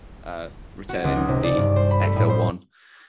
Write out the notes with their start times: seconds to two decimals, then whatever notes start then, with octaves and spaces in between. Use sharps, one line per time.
0.89 F#4
1.04 C#2
1.16 D#4
1.28 C3
1.43 D5
1.57 G2
1.76 C5
1.91 B5
2.03 A3
2.16 A2
2.29 C5